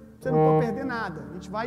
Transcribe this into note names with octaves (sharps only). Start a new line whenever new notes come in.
D#3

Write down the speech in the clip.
você não pode perder nada. A gente vai